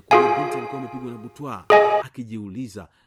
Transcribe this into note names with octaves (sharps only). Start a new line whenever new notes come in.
F4 G#4 F5 G#5
G#4 D#5 G#5